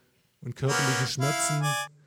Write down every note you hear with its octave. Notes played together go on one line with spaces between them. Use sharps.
A#3 B3 C#4
E4 F5
D5 G#5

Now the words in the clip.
und körperliche Schmerzen